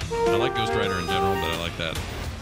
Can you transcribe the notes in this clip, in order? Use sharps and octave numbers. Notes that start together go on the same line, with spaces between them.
A#4
F4
G4
G4
A#3
D#6
G4
A#5